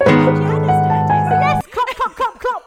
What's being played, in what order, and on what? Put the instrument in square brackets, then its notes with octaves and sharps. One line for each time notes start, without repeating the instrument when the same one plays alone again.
[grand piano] C#5
[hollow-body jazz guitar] G#2 D#3 G#3 B3 [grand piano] B4
[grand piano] B4
A4
F#5
A5
G#5
F#5